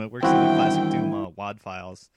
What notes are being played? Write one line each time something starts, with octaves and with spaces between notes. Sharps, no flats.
E2 G2 D#3 C4 E4 F#4 G5